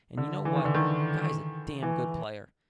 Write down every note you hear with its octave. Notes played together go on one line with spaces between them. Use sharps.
D3
E3
D#3
D3
D#3
E3